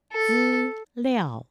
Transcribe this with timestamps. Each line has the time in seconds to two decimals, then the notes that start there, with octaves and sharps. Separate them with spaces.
0.12 A4